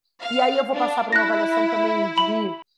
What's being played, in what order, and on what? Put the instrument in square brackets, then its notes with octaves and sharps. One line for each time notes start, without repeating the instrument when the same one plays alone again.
[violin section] F5
D4
[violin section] E4 [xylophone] F#6 A#6
[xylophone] B5